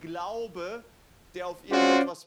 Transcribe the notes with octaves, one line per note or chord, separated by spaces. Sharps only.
G#3 C4 C#4 F4 F#4 C5 D5